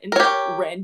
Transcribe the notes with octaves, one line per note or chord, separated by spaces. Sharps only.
G4 A#4 C#5